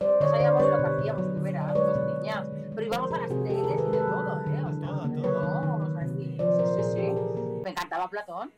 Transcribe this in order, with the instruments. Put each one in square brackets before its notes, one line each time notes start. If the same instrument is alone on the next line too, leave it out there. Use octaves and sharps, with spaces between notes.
[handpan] G3 C5 D5
D3 C#5 D#5
D3 C5 D5
G3 B4 C#5
B2
B2
F#3
D3
D3
D#5
D5
G#3 B4 C#5
B2
G#3
G#3
D#3
G#3
F3 A#4 C5
C3 G#4 A#4
C3 F#4 G#4
G#3 G4 A4
G#4 A#4
D#3
A4 B4
G#3
A4 B4
F#3
D3
D3
E3
C#3
A#3
F#3 B4 C#5
D#3
D#3
D#3
C3
C3
F3 C5 D5
A#2 A#4 C5
A#2 G#4 A#4
E3 G4 A4
C#3 G#4 A#4
A#3 G#4 A#4